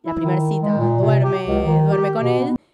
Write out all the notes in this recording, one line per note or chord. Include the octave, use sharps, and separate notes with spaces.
E4
D#3
G#3
A#2
C3
G4
C#2
D#3
G4
B2
B3